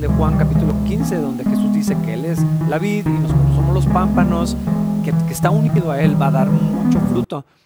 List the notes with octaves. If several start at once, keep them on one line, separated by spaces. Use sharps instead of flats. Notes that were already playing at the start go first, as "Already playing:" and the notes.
Already playing: C#2 B2
E3 G#3
E3
D#3 G3
E3 G#3
A#3 C#4
G#3 B3
G3
E3
D#3
E3
D#3
C#2 C#3 E3
E3
G3
E3 G#3
B3
G3 A#3
E3 G#3
E3
D#3
D#3
E3
D#3 G3
G3
E3 G#3
C#4
B3
E2 B2 G3 A#3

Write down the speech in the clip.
de Juan capítulo 15, donde Jesús dice que Él es la vid y nosotros somos los pámpanos que el que está unido a Él va a dar mucho fruto